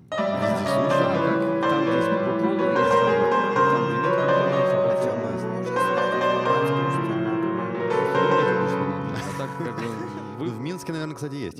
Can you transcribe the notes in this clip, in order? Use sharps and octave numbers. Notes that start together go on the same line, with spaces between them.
D#5
G3 D5 E5
C3
D5 E5
G3
C#3 C#5 D#5
F3
C5 D5
C#3
E3 B4 C#5
G3
E3
A2 C5 D5
F3
B4 C#5
F3
G3
E3
G3
B2 B4 C#5
B2 A#4 C5
G3 A#4 C5
G3 G#4 A#4
B2
A#4 C5
G3
C#3 A#4 C5
F3
F3
F#3 B4 C#5
C#3 D#5
C5 D5
F#3
C3 C#5 D#5
C3
C3
B2
B2
F#3
F#3
F#3 B4
C5
F#3
C#5
F#3 C5 D5
B2 D#5
C5 D5
B2
C#3 A#4 C5
C#3
F3
A2
A2
A2
F#3
A#2
F#3
A#4
F#3 A4 B4
C#3
A#4 C5
F#3
C5
F#3 A4 B4
C#3
C#3